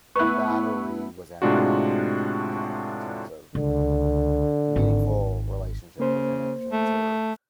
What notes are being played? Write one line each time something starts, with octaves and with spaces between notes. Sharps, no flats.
A3 B3 E4 B4 C#6 F#6
A2 C3 G#3 D4 F4 F#4
C#2 D3
G#1
C#3 A#3 C5
A3